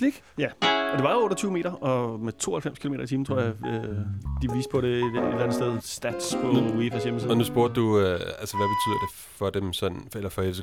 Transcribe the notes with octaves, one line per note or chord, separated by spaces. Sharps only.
C#4 E4 F#4 G#4
G#2
G#5
G2
C#2
G#4
B5
F2 B2 C#5
F#2
F4 C5
A#3 C4 D#4 F4 G4 C5
D3 G#3 A#3 C4 D#4 E4
G#4 A#4 B4 C#5 E5 F5
D3 B3
A#2
B5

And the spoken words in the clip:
League, Ja, og det var jo 28 meter, og med 92 km i timen, tror jeg, øh, de viste på det et, et eller andet sted, stats på Nu- UEFA's hjemmeside. Og nu spurgte du, øh, altså hvad betyder det for dem sådan, eller for FC